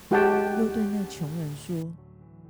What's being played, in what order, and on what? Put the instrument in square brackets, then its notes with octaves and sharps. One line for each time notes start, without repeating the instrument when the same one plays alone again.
[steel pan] G#3 F#4 G4 F#5 G5 A5